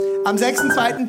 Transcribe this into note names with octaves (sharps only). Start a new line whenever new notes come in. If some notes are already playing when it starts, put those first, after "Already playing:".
Already playing: G3
F#6
G6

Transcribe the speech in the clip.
am 6.2.